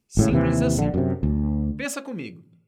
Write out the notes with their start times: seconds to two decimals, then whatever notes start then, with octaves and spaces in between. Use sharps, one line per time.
0.17 G#1 A2 C#3
0.31 D#2 C3 E3
0.77 A#1 D3
0.94 F#2 C3
1.23 D2